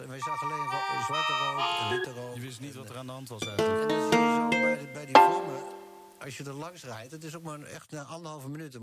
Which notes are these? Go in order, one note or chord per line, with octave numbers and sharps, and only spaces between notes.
A#5 D6
G4
D#5 E6
F4 G#4 A4
F#4 G#6
D6
A3
D#4
A#3
C5
G3 F4 A5